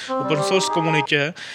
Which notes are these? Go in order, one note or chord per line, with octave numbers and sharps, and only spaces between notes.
C4
G3
G4
D#4
G#4
D#4